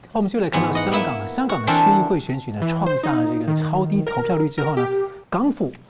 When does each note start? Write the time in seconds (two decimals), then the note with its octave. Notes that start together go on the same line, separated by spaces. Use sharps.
0.53 G#2 E3 B3
0.75 D#5 F#5
0.92 A#3 B3 E4 E5
1.49 F#4
1.67 E3 C4 D4 A4 A#4
2.62 E3
2.86 C5
3.03 D#4
3.47 D#3
4.07 A#4
4.58 A#4
4.77 G4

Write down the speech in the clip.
我们就来看到香港啊，香港的区议会选举呢，创下这个超低投票率之后呢，港府。